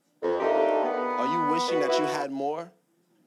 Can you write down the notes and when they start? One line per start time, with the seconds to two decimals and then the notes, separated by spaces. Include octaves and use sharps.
0.22 F2
0.40 A3 A#3 D4 D#4 G4
0.83 B3
1.67 B3 F#4 B4
1.87 E4 F#4 B4